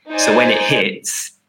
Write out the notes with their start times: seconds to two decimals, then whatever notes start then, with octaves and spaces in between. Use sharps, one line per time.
0.11 D#4 C5 D5 G#5